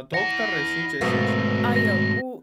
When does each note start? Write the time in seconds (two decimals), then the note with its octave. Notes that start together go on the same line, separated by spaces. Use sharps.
0.14 E4 F#5 A#6
1.01 G#2 B2 A3 A#3 C4
1.76 A#6